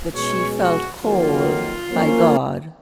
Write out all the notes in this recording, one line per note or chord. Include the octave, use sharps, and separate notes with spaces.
B2 G#3 C#4 C#5
F#4
F2 D#3 F#3 A#3 F4
F#2 F3 A#3 C#4